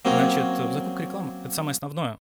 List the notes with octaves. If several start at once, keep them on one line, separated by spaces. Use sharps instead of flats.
F#3 A#3 C4 C#4 G#4 A#4